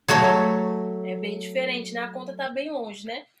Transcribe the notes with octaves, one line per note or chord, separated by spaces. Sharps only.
F#3 A3 A4 C#5